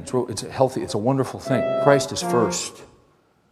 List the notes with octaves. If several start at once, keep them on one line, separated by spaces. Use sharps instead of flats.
C#2 C3 F#3 D#5 E5
F3 A#3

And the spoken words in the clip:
It's, it's a healthy, it's a wonderful thing. Christ is first.